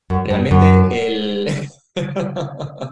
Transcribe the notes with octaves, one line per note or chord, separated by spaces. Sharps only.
F#2
G2
F#2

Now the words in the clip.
Realmente el...